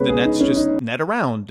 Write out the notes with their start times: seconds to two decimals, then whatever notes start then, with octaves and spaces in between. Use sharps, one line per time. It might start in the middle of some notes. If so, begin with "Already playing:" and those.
Already playing: C#3 G#3 B3 B4 C#5
0.09 G#4
0.25 D#4
0.41 C#4
0.56 D#4